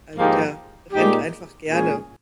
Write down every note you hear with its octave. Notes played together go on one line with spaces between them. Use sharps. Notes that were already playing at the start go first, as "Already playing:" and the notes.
G#2 F3 A#3 D#4 G4
A#2 G#3 D#4 G4
A#2 G#3 C#4 G#4